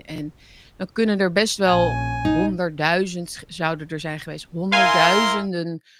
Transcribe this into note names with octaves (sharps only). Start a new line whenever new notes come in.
A#1 C#4 G#5
D#4
E4 A#4 F5 G#5 C6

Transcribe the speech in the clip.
En dan kunnen er best wel honderdduizend, zouden er zijn geweest, honderdduizenden